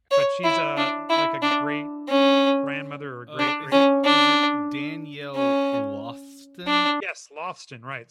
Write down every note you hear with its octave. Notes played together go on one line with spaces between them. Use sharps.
C#5
E4
D4
E4
D4
C#4
D4
C#4
D4
C#4
D4